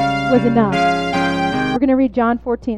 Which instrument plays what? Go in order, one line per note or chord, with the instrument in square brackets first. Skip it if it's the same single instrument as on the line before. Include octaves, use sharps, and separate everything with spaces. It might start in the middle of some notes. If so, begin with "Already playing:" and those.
Already playing: [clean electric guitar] C#2 C#3 G3 [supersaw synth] F5
[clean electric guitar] C#2 C#3 G3
[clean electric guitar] G#2 F3 G#3 C#4 G#4 [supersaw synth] F5
[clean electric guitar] G#2 F3 G#3 C#4 G#4 [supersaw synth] G5
[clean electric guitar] C3 D#3 G#3